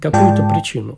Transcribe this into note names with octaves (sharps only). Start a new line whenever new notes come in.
G#2 G#3 F4 D5 G5 A5